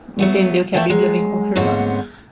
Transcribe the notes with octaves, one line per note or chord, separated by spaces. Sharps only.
F#3 A3 B3
A3 A#3 E5 G5 A5
F#3 G#3
D#2 G#2 D3 B3 C4 C#5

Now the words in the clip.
entender o que a Bíblia vem confirmando.